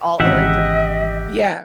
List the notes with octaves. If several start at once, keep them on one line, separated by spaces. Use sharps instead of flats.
G#1 E2 C#3 G4 D#5 E5 F#5